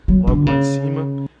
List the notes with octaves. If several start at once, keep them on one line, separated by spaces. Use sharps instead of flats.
F#3
D3
C#3